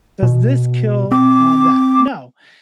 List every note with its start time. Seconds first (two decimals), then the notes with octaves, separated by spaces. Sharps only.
0.23 B2
1.12 C4 D6